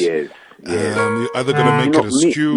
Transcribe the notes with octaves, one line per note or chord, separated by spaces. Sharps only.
A#4 B4 C#5
D3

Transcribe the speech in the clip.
yes, yes. Um, you either gonna make you know, it a me, stew.